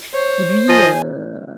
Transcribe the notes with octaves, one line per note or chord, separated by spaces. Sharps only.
C5 C#5
F3 D#5 G#5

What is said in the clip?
qui lui euh,